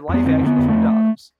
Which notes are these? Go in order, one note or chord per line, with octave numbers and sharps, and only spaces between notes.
F2 B3
D3 C4
D3
B3
F2
F2 A3